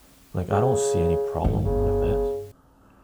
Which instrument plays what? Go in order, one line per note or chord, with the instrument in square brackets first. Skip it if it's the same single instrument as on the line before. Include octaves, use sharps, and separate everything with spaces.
[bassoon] C#3
[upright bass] G#2
[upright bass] G1 [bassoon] C#3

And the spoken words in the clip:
Like I don't see any problem with it.